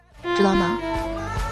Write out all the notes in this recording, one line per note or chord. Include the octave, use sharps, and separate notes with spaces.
F4
F4
E4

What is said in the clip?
知道吗？